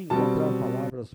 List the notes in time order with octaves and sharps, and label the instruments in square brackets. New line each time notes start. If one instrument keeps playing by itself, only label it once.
[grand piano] B2 G3 C4 A5